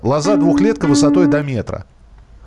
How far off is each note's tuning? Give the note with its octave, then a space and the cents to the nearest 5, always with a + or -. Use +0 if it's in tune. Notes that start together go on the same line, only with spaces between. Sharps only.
D4 -40
D4 -30